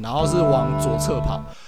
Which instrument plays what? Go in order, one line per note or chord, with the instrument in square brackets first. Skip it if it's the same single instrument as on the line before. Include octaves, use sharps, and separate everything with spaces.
[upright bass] D2 [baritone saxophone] G2 [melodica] A3 [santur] B4 E5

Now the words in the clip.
然后是往左侧跑，